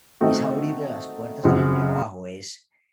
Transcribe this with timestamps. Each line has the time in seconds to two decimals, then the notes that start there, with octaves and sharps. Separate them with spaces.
0.21 D#3 A3 C4 D#4 F#4
1.43 F#2 C#3 F#3 C4